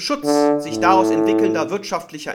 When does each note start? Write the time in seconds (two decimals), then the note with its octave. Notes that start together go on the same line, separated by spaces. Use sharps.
0.23 D3
0.70 A2